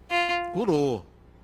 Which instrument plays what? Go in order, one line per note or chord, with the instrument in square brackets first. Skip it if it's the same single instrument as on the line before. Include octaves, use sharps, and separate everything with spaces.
[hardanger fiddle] F4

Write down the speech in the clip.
Curou.